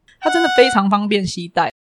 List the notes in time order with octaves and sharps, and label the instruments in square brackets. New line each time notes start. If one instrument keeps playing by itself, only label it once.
[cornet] F#5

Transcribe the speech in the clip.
它真的非常方便携带，